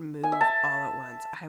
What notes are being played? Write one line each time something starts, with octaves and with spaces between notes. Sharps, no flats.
G#5
E5
A5